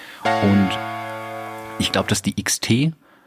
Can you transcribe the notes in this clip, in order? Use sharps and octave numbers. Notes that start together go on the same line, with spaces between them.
A2 C#5 F5 F#5 A5 A#6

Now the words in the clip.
Und ich glaube, dass die XT